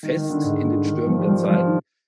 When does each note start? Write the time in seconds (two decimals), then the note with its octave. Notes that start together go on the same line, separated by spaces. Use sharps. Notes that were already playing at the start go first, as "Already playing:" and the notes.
0.03 D#3
0.17 D#3
0.30 D3
0.44 G#2
0.65 D3
0.85 D#3
1.07 F3
1.18 G3
1.27 F3
1.48 F3